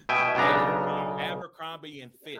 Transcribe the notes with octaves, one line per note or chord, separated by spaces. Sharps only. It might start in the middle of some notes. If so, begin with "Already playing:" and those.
B2 E5 G5 G#5
B1 C#3 B3 D4 A#5